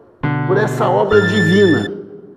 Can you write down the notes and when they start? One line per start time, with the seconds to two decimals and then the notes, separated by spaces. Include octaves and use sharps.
0.23 B2 D3
1.12 G#2 F6 A6